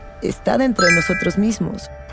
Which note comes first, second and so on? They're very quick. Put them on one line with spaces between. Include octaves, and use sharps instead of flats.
E6 G6 G#6 B6 D7